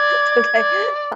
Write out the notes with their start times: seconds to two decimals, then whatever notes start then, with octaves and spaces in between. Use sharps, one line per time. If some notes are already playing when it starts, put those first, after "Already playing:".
Already playing: D5 G#6
0.57 D5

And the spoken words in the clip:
对不对？